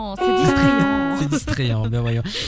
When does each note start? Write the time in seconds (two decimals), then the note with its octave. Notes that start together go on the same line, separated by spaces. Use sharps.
0.19 F#4
0.48 C#4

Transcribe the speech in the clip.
C'est distrayant. C'est distrayant, ben voyons.